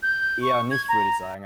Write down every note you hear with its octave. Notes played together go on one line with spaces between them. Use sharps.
G6
C#6
G#6
A#5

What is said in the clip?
Eher nicht, würde ich sagen.